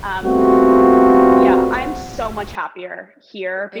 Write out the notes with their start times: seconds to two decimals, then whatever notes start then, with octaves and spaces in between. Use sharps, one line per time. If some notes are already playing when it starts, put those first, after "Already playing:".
0.24 G3 A3 B3 C4 F4 F#4